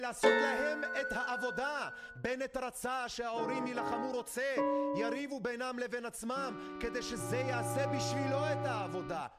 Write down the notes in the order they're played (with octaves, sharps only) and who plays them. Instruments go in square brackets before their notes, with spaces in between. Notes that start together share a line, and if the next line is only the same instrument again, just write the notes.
[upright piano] A#3 C5 [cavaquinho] A4 A#5 [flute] F#6
[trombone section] D2 E3 D#4
C#3 C#4 D#4
[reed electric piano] D4 C#5 B5
[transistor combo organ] F#3 D4
[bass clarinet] A#2